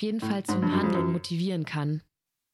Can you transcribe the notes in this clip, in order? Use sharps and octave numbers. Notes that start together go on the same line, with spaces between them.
A2
G#2
G2
F#2
F2
F#2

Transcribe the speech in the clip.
jeden Fall zum Handeln motivieren kann.